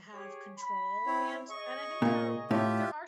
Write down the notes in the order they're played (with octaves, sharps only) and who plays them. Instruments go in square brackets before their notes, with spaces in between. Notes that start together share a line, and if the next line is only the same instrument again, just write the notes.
[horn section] G4 G#4 C#5
B5
[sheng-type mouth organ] C4 E4 C#5
[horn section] G#4 C#5 D#5 [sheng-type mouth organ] C#6
[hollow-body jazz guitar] A#2
[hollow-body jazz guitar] A2 [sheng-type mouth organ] F4 G4 E5